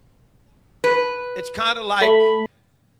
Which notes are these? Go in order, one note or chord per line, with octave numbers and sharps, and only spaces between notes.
B4
A3 B5